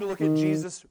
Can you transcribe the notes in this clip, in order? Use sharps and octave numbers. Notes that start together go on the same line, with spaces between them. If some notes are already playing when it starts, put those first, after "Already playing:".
D#3